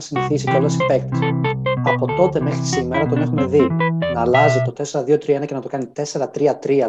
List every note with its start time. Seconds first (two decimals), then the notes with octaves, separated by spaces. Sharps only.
0.15 C2 F#4
0.47 C3 E3 G4
0.80 C2 C5
1.12 C3 E3
1.22 A4
1.44 C2 A4
1.66 C5
1.77 B2
1.87 B4
2.09 D2 A4
2.41 C3 E3
2.73 E2 F#4
2.94 E4
3.06 B2
3.16 D4
3.37 F#2 C4
3.60 C4
3.70 E3
3.80 B4
4.02 E2 D5
4.34 B2 E5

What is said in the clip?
συνηθίσει και όλε οι παίκτες από τότε μέχρι σήμερα τον έχουμε δει να αλλάζει το 4-2-3-1 και να το κάνει 4-3-3